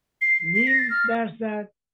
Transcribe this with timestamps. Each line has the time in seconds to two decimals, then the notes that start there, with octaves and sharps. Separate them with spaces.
0.21 C7
0.55 C7
0.67 A#6
0.79 A6
0.90 F6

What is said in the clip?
نیم درصد